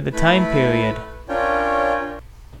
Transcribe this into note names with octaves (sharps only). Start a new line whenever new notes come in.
A3 E4 B4 B5
C#4 D4 F4 A#4 C#5 G5